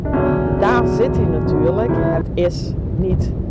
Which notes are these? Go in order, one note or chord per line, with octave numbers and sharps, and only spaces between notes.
D4
E2 D3 F#3 C#4
E2 D3 F#3
E2 D3 F#3
E2 D3 F#3
D2 C#3 E3 E4